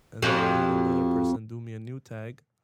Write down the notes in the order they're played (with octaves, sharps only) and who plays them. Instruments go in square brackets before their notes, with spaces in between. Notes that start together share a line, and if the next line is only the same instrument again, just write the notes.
[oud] F2 F#4 G4